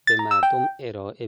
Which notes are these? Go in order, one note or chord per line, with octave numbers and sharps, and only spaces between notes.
A6
A#5
E6
G5